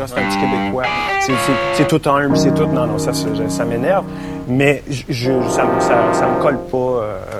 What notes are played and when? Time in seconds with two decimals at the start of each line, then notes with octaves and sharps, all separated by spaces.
0.18 G2
0.84 G#4 D5
1.09 G4
1.30 F4 C#5
2.30 F#2 D#3
5.24 G2 C3 D#3 F3 F#3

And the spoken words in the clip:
ah, c'est un petit Québécois, c'est- tout humble, c'est tout. Non, non, ça, ça, m'énerve. Mais je, ça, me- ça, ça me colle pas, euh,